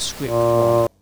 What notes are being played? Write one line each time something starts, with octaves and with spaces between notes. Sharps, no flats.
A#2